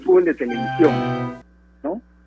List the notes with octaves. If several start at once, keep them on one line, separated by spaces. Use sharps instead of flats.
C3 G5 G6
B2 B3 E4